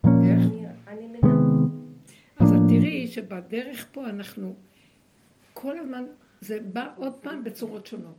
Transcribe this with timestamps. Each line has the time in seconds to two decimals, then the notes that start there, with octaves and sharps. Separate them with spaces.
0.04 A#2 F3 A#3 C#4
1.23 C3 D#3 G#3 B3
2.40 A2 F3 A#3 D4